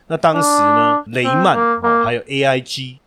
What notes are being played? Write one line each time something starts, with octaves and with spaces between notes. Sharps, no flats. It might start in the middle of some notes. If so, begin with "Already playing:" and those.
D4
C4
A#3
A#3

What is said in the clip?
那当时呢，雷曼哦，还有 AIG。